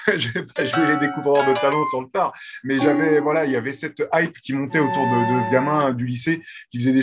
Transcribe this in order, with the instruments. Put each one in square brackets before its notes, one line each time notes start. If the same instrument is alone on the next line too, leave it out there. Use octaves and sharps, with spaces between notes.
[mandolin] D4
C#4 F#5 E6 G6
C#4 E5 G#5
D4 G#4 B4 G#5
C6
[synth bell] D4 E4 C#5 G5 G#5 C#6
[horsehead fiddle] F#3 A5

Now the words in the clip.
je vais pas jouer les découvreurs de talent sur le tard, mais j'avais voilà, il y avait cette hype qui montait autour de, ce gamin du lycée qui faisait des